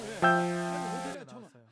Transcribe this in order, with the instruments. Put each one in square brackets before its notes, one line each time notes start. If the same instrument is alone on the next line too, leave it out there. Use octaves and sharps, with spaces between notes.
[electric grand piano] F3 E5 G5 E6 G6